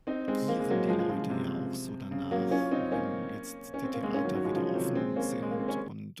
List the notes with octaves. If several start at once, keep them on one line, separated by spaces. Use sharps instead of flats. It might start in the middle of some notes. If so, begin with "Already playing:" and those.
C4 D#4
G#3 C4
A#3
G#3
F#3 A#3
F3 G#3
F3 G#3
C#3 F3
C#3
C3
C#3
F#3 A#3
C#4 F4
C4 D#4
A#3 C#4
C#4
C4
A#3
G#3 C4
A#3 C#4
D#3 F#3
D#3 F#3
F3 G#3
C#3 F3
C3 D#3
G#3 C4
A#3 C#4
G#3
A#3
C4
C#4